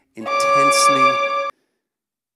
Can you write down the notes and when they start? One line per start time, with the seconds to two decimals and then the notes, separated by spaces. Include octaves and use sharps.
0.25 C#5 D6